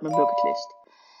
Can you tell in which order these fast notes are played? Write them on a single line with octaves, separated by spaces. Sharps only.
F5 D5 B5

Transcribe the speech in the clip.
mijn bucketlist.